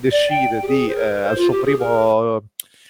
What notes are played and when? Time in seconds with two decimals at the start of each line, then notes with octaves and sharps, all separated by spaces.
0.11 D5
0.29 G5
0.62 G4
0.67 G#4
0.88 C5
0.95 A#4
1.22 C5
1.37 F4
1.51 G4
1.65 G#4
1.79 A#4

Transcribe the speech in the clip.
decide di, eh, al suo primo